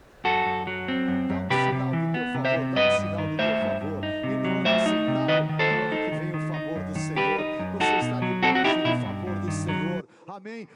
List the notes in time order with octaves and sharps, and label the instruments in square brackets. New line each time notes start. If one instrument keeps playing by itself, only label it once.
[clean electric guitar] F#2 F#4 A4
F#2
F#3
C4
F#2
F#2
C3 G4 B4
C3
E3
B3
C3
C5 E5
C3
G2 B4 D#5
G2
D#3
A3 C5 E5
G2
G2
D#4
C3
F#3
A3 C5 E5
D#4
C3
D#3 B4 D#5
D#3
A4 C5
A3
D#4
D#3
D#3
D#4
F#2
D#3
G3 G4 B4
D#4
F#2
D#4 F#4 A4
B2
F#3
C4 F#4 A4
F#4
D#4 E4 G4
B2 E4
G2
G2
D#3
F#3